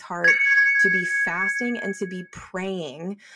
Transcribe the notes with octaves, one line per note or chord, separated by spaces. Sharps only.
G#6 C#7